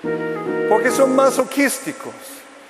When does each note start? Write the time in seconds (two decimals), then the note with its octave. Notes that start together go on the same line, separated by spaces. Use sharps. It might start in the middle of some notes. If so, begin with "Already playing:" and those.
0.03 E3 A#3 D#4 F#4 A#4
0.18 A#4
0.36 G#4
0.46 E3 A#3 D#4 F#4 A#4
0.88 E3 A#3 D#4 F#4 G#4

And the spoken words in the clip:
Porque son masoquísticos.